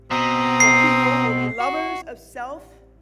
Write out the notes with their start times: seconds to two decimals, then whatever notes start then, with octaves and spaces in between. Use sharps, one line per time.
0.11 B2 C4 A#5 D#6
0.60 C7
1.60 F#4